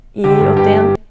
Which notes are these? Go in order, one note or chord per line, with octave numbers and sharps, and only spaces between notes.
D3 G4
G2
G1 G4